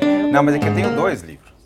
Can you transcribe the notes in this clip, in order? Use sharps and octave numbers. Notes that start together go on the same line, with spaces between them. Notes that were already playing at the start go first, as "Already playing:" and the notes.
D4
G#2
A#3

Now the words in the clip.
é, não, mas é também. que eu tenho dois livros.